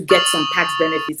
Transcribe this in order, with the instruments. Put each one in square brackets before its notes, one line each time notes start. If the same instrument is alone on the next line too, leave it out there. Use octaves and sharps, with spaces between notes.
[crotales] C#6 D#6 F6 A6 F7 F#7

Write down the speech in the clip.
get some tax benefits